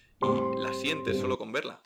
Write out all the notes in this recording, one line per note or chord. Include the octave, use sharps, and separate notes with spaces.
A2 G3 C4 C6
G2 G3 C4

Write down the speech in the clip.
y la sientes solo con verla.